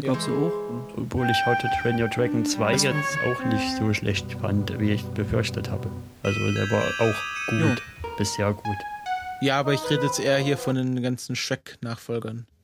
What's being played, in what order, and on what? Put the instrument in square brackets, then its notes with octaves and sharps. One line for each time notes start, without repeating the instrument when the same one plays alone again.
[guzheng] E3 G#3 C5
[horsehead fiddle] G5
D4
G3
C#5
C4
[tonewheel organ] F#2 B2 G3 B3
[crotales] E6 B6 D#7 E7 G7
G6 G#6 F7
D6 G6 G#6 D7 E7 F#7
D#6 D#7
E6 C#7 D#7 E7
F#6 A#6 D#7
[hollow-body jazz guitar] A#4
[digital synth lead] G#5
F#5
[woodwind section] D#4
B4
C4
A2
F3
B3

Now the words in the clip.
gab's ja auch und Obwohl ich How to Train Your Dragon 2 Das- jetzt auch nicht so schlecht fand, wie ich befürchtet habe. Also der war auch gut, bis sehr gut. Ja, aber ich rede jetzt eher hier von den ganzen Shrek-Nachfolgern.